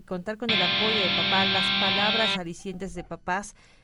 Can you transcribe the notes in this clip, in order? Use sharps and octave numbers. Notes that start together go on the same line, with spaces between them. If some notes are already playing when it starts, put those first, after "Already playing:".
G3 F4